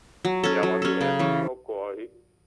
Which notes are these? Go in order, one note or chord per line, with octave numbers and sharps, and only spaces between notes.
F#3
C#4 A4
F#3
C#4 A4
C#3
E3 C#4